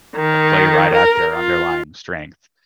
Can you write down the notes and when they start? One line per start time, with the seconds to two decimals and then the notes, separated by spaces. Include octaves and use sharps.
0.16 D#3
0.94 A#4
1.33 F4